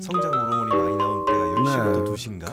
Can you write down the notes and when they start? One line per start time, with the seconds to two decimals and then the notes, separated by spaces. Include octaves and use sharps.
0.14 F#4 A#4 D5 D#6
0.33 E6
0.52 D#6
0.71 D#4 G4 B4 D5 C#6
1.00 C6
1.27 D#4 G#4 C#5 C6
1.57 C6
1.84 D#4 G#4 C5